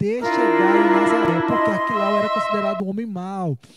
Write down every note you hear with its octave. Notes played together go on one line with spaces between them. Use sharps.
D4 E4 F4 A#4
D#5 C6
E5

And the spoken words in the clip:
chegar em Nazaré, porque Arquilau era considerado um homem mau,